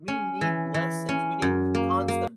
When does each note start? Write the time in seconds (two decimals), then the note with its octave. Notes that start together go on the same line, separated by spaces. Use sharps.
0.08 C#4
0.41 E3
0.74 E3
1.09 C#4
1.42 F#2
1.75 A#3
2.08 A#3